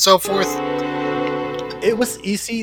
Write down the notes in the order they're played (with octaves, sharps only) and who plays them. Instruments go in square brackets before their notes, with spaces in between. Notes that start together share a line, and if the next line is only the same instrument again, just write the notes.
[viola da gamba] D3 F#4 C5 [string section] C4 A4 B4 [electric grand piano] G#4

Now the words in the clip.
so forth? It was easy.